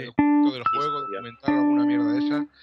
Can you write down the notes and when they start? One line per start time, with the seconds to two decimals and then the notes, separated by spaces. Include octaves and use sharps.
0.19 D4
0.66 E6
1.48 D4